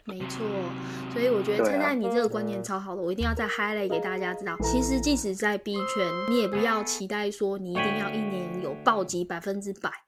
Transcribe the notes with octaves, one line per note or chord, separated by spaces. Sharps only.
C3 F#3
A#3
A#2
D#2
A#4
G#4 D#5 F5 A#5
C7
A#1 E3 A4 A#5
C5 C6 D#6 E6
A3 B3 G#4
D2 C#5 G5 G#5 B5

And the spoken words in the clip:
没错，所以我觉得现在你这个观念超好的，我一定要再 highlight 给大家知道，其实。即使在 B 圈，你也不要期待说你一定要一年有暴击百分之百，